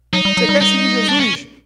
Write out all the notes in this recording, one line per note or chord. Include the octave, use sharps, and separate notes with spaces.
F#3 D#4
G3
F#3
G3
D#4
D4
C#4